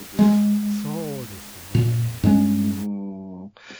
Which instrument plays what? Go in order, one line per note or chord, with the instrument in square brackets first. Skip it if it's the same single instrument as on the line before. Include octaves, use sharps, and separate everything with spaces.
[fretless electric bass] G#3
A#2
G2 G#3 C#4